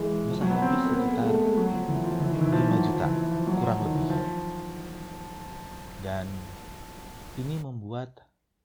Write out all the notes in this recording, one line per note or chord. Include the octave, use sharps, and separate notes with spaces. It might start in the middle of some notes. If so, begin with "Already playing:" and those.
Already playing: E3 G#3
F3
F#3
B3
C4
A#3
B3
A#3
G#3
A3
G#3
F#3
F3
E3
F3
E3
D#3
E3
F3
F#3
F3
E3
E3
F3
F#3
F3
D#3
E3
F3